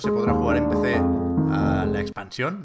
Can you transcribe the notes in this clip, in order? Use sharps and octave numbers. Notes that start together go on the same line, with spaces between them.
G#3
D#2
D4
G#3
F2
F2
D#3
F1
G#3